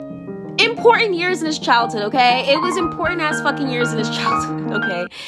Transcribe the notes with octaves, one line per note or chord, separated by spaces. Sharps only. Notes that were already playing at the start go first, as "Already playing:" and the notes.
Already playing: C#3 D#5
F1
G3
D#2
C#3
F2 F5
F2
D#3
A#3
F2
F2
D#3 G5
A#3
F2
F2 A#5
D#3
C6
A#3 C#6
C6
D#2 D#6
D#2
F6
D#3
A#3 G6
D#2
D#2
D#3 F6
A#3
D#2
C#6
D#2 D#6
D#3
A#3
F6
G6